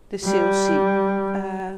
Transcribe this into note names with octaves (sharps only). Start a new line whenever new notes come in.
G3